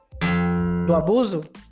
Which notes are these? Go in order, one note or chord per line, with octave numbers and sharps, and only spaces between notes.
F2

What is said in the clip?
Do abuso?